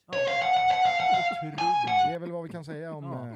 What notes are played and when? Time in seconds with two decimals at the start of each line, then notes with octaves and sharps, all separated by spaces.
0.13 C#5
0.28 F5
0.42 F#5
0.57 F#5
0.71 F#5
0.86 F5
1.00 F#5
1.14 F5
1.59 G#5
1.88 F#5